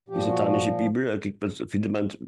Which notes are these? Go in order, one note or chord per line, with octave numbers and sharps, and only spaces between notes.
A#2 F3 G4
F#4
F#4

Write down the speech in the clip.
Die satanische Bibel man, findet man